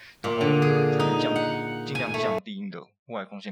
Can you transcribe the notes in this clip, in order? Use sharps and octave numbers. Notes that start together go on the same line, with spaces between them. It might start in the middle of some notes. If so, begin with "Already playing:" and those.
A#2
D3
G#4
D#4
F#5
G#5
A3